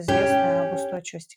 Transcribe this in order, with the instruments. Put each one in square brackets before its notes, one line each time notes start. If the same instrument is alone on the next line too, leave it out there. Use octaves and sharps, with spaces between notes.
[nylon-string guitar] C#4 G4